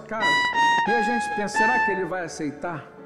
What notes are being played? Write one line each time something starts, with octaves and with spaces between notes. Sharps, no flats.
B5
A#5
G#5
A5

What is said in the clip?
casa. E a gente pensa: será que ele vai aceitar?